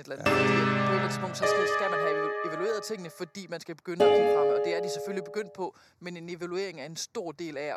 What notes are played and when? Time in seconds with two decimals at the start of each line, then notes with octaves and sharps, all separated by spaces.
0.26 G#2 C3 D5 D6 E7
1.42 G#4 D5 D#5
4.00 G#4 D5 F5